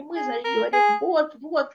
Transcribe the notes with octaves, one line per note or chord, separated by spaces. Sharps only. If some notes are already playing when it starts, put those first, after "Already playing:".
G#4
A#4
G#4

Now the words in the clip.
мы, значит, говорим, вот, вот,